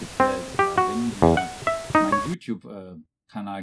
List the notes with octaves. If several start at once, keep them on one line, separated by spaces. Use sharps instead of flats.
C4
G4
F#4
E2
F#5
E5
D#4
C#5